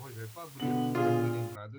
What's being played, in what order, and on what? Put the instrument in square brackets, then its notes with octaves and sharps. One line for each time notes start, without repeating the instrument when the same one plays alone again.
[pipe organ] B2 [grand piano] D3 F#7 [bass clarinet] B3
[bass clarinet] A#2 [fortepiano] F4 G#4